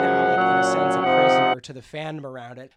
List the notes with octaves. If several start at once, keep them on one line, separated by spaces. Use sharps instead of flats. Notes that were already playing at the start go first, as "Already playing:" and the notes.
Already playing: F#2 C#3 F3 G#3 F#5
A#2 F#3 C#4
C3 F3 C4 D#4 F#5